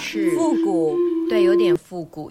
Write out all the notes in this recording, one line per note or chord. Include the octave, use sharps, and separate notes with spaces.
E4
F4
E4
F4
E4
F4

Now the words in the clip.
是复古，对，有点复古。